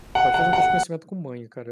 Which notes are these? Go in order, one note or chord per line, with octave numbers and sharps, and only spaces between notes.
F#5
F#5
F#5